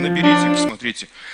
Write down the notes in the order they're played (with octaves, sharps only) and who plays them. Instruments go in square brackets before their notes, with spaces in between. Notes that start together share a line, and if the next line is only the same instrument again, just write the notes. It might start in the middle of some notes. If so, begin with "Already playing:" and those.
Already playing: [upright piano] F3
[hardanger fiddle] D4